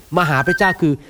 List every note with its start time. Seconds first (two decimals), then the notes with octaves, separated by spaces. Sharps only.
0.18 F6
0.32 G6
0.46 G6
0.60 A#6